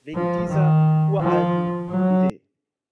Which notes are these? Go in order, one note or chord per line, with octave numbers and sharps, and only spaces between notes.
F3
D#3
F3
F#3